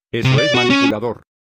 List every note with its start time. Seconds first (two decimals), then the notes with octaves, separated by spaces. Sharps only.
0.24 C3
0.38 D5
0.55 F#4
0.70 C#4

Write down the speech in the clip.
Eso es manipulador.